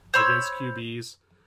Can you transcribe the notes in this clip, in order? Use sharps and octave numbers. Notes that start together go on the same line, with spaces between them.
C5 C#5 B5 E6